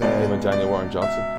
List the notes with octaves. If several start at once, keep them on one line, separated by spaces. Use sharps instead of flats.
C#2 B2 G#3 B3 D5
D5
E5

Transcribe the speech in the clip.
Him Uh, and Daniel Warren Johnson.